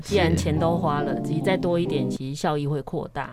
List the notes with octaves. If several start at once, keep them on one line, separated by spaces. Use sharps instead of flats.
F2 C3 D#3 F#3
A#2 G3 A#3 C#4 F#4
C#3 F#3 A3 D4 F4
C3 E3 G#3 C4
D3 G3 B3 D#4